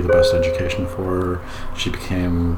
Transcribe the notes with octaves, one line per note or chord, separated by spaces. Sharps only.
G#4 C5 C6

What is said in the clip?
the best education for her. She became